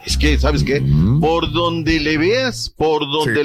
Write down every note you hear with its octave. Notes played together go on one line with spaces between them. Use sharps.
C2
A#3 C#4
B1 A#3
A#2
D3
A#2